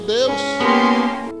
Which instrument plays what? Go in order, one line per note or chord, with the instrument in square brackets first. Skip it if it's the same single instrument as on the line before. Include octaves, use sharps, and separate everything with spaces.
[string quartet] C#4
[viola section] A#3 [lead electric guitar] B3 [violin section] G4 A5 C6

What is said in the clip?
Deus?